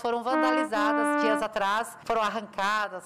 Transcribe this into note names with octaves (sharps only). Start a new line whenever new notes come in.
D#4
D4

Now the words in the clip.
foram vandalizadas dias atrás, foram arrancadas,